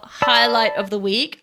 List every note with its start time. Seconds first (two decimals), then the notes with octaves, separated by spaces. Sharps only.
0.22 D5 A5 B5 E6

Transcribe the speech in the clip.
highlight of the week?